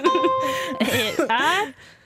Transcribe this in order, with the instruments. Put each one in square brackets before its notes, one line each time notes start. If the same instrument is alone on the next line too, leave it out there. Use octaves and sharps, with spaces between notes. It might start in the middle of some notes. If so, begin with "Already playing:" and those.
[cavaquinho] C5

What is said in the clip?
er